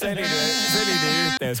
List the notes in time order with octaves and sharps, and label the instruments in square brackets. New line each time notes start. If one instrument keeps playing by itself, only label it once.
[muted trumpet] C4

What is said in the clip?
Selini, Selini yhteys.